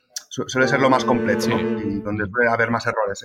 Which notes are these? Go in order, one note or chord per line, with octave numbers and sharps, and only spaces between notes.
A#2 G4
A3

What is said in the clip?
suele ser lo más completo y donde suele haber más errores.